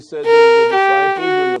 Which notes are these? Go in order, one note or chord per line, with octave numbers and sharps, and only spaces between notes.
A#4
G4
F#4